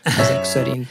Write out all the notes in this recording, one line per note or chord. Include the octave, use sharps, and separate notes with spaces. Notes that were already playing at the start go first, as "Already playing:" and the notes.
F#2 C#5 E5
E3